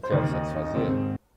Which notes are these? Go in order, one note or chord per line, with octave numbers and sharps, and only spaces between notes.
C5
D#2 D#3 D#5
D#5
D#4
G#2 D#3 C4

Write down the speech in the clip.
quero satisfazer,